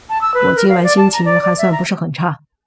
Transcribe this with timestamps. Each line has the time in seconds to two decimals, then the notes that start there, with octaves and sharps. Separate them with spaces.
0.09 A5
0.21 E6
0.34 B4
0.56 A#4
0.69 F5
0.84 D5
0.97 A5
1.13 A#5
1.25 D5
1.43 D5
1.58 E5
1.72 A#5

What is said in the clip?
我今晚心情还算不是很差，